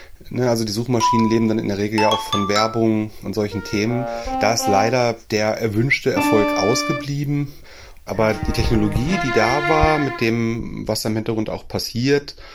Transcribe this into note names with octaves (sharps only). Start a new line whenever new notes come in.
B5
A5
C#6
D6
E6
A#4
A#2
C4
C4
D4 D5
D#3
F4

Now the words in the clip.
Ne, also die Suchmaschinen leben dann in der Regel ja auch von Werbung und solchen Themen. Da ist leider der erwünschte Erfolg ausgeblieben. Aber die Technologie, die da war, mit dem, was im Hintergrund auch passiert,